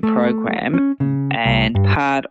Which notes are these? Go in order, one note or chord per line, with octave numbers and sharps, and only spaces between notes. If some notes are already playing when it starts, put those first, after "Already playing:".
A3
C#4
C#3
C2
G2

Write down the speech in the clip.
program. Hmm. And part